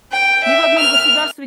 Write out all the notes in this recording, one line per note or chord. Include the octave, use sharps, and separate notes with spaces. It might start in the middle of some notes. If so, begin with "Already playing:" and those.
G5
E5
F6